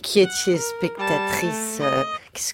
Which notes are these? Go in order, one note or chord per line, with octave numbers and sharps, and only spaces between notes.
F#5
A#4
G3 A5
A3
D#5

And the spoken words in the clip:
qui étiez spectatrice, euh, qu'est-ce